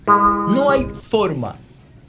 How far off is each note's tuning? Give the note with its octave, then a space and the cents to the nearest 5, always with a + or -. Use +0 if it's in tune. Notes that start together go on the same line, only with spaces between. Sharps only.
G#3 -35 E4 +0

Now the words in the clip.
No hay forma